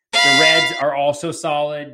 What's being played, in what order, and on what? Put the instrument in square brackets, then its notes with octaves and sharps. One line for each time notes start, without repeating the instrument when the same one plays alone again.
[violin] F5 B5